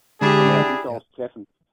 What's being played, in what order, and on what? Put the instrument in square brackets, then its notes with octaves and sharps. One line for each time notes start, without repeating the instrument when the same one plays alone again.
[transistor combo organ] D3 G#3 [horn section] D4 E4 G#4 [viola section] G4